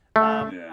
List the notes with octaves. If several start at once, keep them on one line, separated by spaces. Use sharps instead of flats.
A3